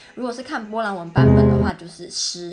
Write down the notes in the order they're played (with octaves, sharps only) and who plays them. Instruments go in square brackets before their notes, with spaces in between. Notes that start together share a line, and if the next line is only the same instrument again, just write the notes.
[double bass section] E2 G#3 [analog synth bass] C3